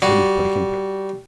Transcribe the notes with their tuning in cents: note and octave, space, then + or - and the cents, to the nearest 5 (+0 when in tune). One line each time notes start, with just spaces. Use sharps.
G3 -15 F#4 +0